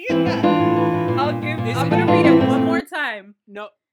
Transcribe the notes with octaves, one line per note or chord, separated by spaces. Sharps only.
E3 C4 E4
A2 C4 E4
E3 D4 F4
A2
E3
A2
A#2
A#2
A#2
A#2
E3
A2 F4 A4
E3 D4 F4
A2 C4 E4
A#2 A3 C4
A#2